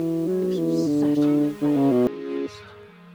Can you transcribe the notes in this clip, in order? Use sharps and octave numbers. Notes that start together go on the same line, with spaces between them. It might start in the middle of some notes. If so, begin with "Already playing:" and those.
Already playing: E3
F#3
E3
D3
D3
D3
C#3
B2